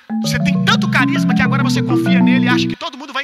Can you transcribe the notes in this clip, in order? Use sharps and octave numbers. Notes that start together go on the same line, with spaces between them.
A3
D#3
F#3
C3
G#3
C3
C#4
F3
G#3
C3
B3
B2
E4
F#3
B3
B2
E4